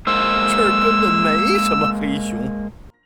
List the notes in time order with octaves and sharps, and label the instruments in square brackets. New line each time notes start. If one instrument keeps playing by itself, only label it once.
[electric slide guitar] G#3 A#3 C5 [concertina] E6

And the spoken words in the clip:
这儿根本没什么黑熊，